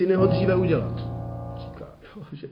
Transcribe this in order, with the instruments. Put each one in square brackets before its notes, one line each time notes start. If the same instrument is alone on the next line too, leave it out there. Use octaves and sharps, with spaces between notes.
[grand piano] A#1 E2 C3 C#5